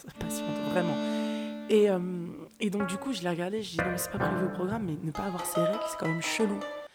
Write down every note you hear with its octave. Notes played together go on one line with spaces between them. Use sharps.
A3 D4
C#4
F4 B4 C5 D5 D#5
D3 E3 F3 G3
G#4
F3
D#5
E4
B5
D#3
D4
D5